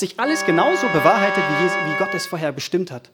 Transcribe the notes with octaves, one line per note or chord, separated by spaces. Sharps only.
G3 C#5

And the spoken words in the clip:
sich alles genauso bewahrheitet, wie, Gott es vorher bestimmt hat